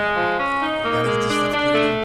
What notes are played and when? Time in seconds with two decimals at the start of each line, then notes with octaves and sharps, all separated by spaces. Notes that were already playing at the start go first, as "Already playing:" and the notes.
Already playing: G#3
0.16 F3
0.39 C#4
0.62 D#4
0.83 A#3
1.06 G#3
1.28 D4
1.51 D4
1.74 A3